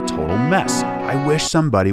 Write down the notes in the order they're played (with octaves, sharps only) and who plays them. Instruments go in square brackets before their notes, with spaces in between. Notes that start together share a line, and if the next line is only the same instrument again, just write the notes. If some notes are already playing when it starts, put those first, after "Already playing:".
Already playing: [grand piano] F#3 B3 E4
[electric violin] B3
[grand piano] B2 F#3 C#4 [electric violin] B3
[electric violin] F#4